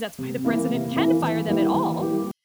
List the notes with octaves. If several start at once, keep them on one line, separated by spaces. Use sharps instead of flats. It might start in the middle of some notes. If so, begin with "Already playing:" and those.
C3
E3 A#3 E4
C3
E3 A#3 E4
E3
G3 A#3 E4 G4
E3
G3 A#3 E4 G4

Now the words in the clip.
That's why the president can fire them at all.